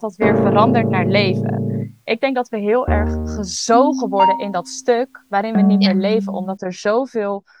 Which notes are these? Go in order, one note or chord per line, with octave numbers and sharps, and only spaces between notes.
A2 C#3 G3 A3 A#3 C#4
D#2
C4
A#5
G3